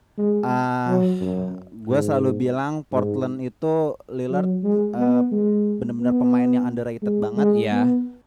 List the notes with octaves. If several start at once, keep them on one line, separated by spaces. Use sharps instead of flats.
G#3
F#3
F#2
G#2
G#2
F#3
G#3
B3
G#3
B3
G#3
G#3
B3